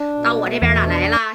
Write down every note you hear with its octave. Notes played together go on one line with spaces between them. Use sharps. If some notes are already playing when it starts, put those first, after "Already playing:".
Already playing: D4
B2
A3
E2 B2
D4